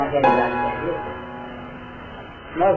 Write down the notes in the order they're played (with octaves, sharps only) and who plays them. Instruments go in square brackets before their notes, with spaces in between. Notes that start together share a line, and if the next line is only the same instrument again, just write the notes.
[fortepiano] B2 B4 C5 [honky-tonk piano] G#5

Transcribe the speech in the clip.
a realidade da vida, nós